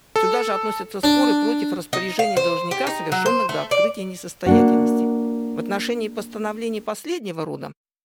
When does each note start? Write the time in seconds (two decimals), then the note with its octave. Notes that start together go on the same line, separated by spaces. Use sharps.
0.16 A4
1.03 D4
1.93 D#4
2.19 F5
2.37 C5
2.71 G4
2.87 D#4
3.12 F#3
3.26 C5
3.49 A3
3.71 D5
4.46 A#3 D4 F#4